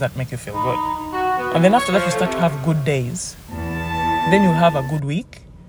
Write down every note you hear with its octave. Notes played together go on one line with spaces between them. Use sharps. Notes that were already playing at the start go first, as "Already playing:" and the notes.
D#4 B5
F#4
B3
E3
C#5
F3
A3
C3
E2 A5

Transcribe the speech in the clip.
that make you feel good. And then after that, you start to have good days. Then you'll have a good week,